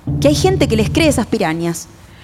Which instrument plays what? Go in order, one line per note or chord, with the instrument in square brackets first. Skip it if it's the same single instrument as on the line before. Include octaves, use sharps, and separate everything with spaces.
[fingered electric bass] F#1 D#2 C#3 D4